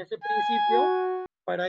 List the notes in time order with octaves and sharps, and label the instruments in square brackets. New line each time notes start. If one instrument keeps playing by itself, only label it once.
[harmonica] G#5
[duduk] F#4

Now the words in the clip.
ese principio, para